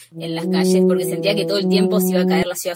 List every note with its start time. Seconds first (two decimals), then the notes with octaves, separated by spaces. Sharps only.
0.15 E3
0.43 F#3
1.00 E3
1.58 F#3
1.87 F#3